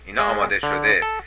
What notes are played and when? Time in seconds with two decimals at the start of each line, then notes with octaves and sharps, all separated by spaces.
0.19 G#3
0.63 D3
1.02 A4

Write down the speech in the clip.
اینا آماده شده.